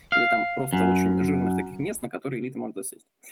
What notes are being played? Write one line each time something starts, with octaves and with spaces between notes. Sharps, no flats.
F5
F#2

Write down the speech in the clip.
или там просто очень жирных таких мест, на которые элита может засесть.